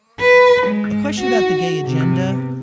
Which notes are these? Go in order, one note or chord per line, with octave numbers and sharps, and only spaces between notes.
B4
G#3
F#4
C3